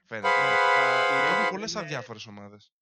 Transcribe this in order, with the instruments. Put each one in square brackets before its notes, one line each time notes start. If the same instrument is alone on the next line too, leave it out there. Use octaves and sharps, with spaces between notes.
[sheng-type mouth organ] G#4 B4 C5 F5 F#5 B5